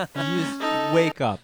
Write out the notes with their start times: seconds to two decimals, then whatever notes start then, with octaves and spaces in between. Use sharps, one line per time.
0.15 C#4
0.60 D#4 A4